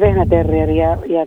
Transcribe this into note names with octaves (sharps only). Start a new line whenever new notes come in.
A1 E2 G2 A3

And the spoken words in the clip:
vehnäterrieri ja, ja